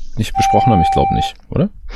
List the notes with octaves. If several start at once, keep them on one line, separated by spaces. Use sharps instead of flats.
G5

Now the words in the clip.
nicht besprochen haben? Ich glaube nicht, oder?